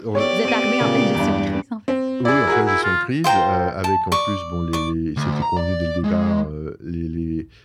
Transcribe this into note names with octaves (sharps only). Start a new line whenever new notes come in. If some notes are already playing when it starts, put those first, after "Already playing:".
B3 G4 C#5 D5
C4 D#7
A#2 C#3 A#3
E2 G2
C4
E4 G#4 D5
F#4 G#4 A#4
E4
F4
F4 C5 G5 A#5
A5
D5 C#6
D5 C#6
D2
A#5
D5
G#3